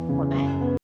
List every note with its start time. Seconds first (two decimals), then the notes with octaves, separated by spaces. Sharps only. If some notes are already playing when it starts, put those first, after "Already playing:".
Already playing: E2 E3
0.09 C#3
0.35 F#2
0.61 B3